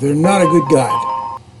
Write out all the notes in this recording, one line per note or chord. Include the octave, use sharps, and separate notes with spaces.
F#4 C5 G#5
C6
A#5
G#5
C6
A#5
A#5